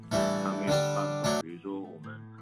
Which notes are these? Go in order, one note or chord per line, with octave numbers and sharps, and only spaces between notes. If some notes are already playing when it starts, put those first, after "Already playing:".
G2 E3 A3
D3 G3 D4
F#3 A3 D4